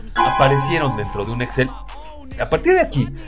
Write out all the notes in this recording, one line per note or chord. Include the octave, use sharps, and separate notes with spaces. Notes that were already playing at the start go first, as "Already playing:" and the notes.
G5 G#5 B5 C6 F#6 G#6